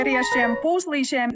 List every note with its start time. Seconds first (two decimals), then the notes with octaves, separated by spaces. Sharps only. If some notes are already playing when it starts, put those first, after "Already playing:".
Already playing: G#4
0.12 B5
0.22 A#5
0.32 B4
0.43 C#5